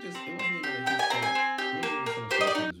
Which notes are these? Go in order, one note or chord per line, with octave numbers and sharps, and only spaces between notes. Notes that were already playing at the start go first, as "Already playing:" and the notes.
Already playing: G4
C4
C4
G4
G4 G5
G#5
C4 A#5
G#5
C4
G4
A#3
A#3
G4 C5
D#5
D5
D#4